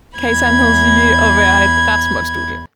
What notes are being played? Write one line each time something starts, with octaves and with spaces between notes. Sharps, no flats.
E2 B5 G#6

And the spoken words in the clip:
kan i sandhed sige at være et ret småt studie.